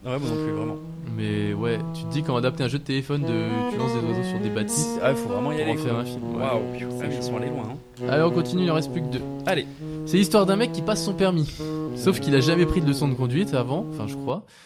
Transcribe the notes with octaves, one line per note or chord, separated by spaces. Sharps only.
D#3
E3
E3
B3
G#3
A#3
E3
F#3
G#3
G#3
A#3
A#3
B3
D#3
B2
A#2
B2
B2
B2
B2
D#3
C#3
B2
C#3
D#3
E3
D#3
B2
C#3
D#3
D#3
C#3
B2
B2
C#3
D#3
C#3